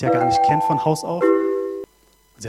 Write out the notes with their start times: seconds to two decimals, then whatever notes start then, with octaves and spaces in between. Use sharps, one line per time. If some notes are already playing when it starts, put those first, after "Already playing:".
0.06 E4 B4 D5 F5
0.21 G5
0.35 G5
0.49 A5
0.64 A5
1.21 E4 G4 B4